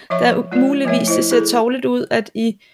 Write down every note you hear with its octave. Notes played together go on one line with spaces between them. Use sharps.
F3 C#5 E5 C#6
G#3 F4 D5
F3 A3 C#5 E5
E4 C5 D#5
E4 G#4 A4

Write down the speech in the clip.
der er muligvis, det ser tårligt ud, at I,